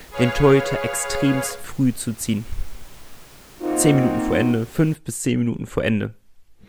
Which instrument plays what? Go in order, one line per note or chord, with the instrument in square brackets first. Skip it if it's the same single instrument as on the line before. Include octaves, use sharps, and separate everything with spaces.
[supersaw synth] G#4 B4 C#5 F5
[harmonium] A#3 C4 D#4 F4 F#4